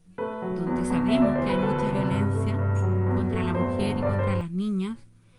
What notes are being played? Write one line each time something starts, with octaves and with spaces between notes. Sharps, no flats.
A3 B4
F#3
E2
B2
E5
D2
D5
E3 C5
B4
D2 A4
B4
C3
D5
G2
A3
G2
F#3
E2
A3
E2 C5
D3
G2 D5
C5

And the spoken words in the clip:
donde sabemos que hay mucha violencia contra la mujer y contra las niñas